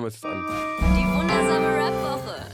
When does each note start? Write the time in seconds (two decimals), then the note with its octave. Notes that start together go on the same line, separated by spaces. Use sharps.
0.24 D#4 D6
0.81 E3 F#3 G3
1.28 C3 C4 A4